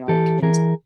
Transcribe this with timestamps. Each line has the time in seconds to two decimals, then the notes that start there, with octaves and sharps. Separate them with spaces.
0.08 E3 G4 A4
0.42 E3 G#4 A#4